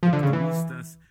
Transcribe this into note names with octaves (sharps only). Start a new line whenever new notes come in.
F3
D3
C#3
E3